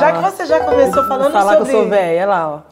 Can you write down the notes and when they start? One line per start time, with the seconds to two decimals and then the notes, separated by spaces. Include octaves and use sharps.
0.49 B4
0.60 F#5
0.71 B4
0.82 G5
0.93 E6